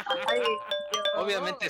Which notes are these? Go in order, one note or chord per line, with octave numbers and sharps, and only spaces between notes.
C5
D5
C6
D5
D6
D5